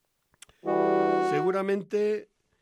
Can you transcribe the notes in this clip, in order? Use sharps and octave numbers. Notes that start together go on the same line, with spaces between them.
D2 E3 G3 F#4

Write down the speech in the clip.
Seguramente